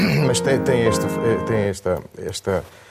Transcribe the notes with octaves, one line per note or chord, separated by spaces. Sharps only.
F2 A#4
D#3 G#3 C4
F2 A#4
C5
D#3 G#3 C4 A#4